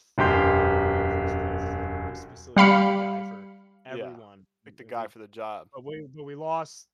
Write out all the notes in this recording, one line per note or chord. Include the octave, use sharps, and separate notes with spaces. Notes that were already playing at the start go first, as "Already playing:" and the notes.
E1 F#2 B2 G4 C6 G6
G3 F5 B5 C#7